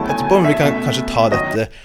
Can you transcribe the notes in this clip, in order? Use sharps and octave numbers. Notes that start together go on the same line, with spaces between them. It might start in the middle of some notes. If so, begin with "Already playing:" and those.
Already playing: E2 D#3 F#3 A3 E4 A5
G#5
G#5
E5
C#2 B2 A3 E5
D#3 F#3 D#5